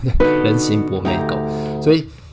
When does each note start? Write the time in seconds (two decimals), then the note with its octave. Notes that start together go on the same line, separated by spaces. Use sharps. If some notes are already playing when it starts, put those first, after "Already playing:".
0.20 B2 D3 D#4 B4
1.05 D2 D#4 G4 A#5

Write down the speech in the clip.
人形博美狗。所以